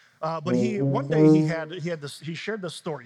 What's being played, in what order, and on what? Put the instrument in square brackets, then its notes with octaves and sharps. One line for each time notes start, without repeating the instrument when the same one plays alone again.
[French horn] B2
C#3
D#3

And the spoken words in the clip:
Uh, but he one day he had he had this he shared this story.